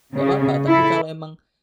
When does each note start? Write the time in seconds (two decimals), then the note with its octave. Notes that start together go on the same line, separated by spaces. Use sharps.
0.15 C#3
0.67 E4 A4